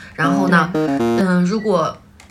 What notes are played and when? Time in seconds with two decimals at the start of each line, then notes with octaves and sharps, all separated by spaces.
0.24 C#3
0.75 D#3
0.87 C#3
0.99 A#2